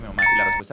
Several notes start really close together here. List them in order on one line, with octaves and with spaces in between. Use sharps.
A6 C#7 A#5